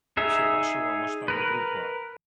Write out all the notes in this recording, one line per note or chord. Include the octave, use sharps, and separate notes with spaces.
D#4 G#4 E5
A#4 B4